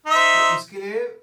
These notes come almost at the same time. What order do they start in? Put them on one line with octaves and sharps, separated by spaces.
D#4 E5 C5